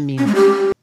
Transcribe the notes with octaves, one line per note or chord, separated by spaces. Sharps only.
C#4
G#3
G4